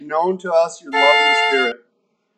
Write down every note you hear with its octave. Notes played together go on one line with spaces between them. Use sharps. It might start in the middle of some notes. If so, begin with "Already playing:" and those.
A4 F5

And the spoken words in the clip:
known to us your love in the Spirit.